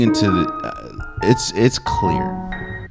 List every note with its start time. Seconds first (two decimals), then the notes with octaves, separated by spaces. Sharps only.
0.06 D#4
0.27 D#6
1.00 F6
1.21 A5
1.86 A#5
2.05 F#3
2.52 A#6